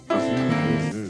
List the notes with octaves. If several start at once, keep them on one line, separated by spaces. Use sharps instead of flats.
C4 D4 E4 A4
D#3 A#3 A#4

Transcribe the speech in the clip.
あったかる。